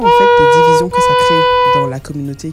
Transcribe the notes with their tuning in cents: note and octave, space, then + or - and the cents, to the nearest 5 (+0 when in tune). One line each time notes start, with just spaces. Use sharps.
B4 -45
B4 +10